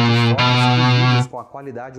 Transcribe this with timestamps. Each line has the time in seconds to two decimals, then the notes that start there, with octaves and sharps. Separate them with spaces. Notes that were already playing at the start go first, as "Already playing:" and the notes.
Already playing: A#2
0.39 B2